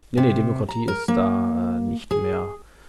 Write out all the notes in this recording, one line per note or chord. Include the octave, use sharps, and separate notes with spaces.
C3
A#5
A#4
A#3
G#4